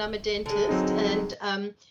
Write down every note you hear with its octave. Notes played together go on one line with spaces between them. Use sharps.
D3 G#3
F#3 C4 D#4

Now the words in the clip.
I'm a dentist, and um,